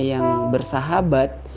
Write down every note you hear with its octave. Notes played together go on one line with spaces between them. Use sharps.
E4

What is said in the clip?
yang bersahabat,